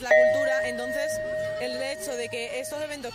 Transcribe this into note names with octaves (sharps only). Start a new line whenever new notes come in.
D#5 A#6